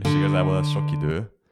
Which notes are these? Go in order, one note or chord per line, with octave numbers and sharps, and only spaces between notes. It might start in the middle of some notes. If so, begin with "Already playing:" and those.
D3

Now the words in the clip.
és igazából az sok idő,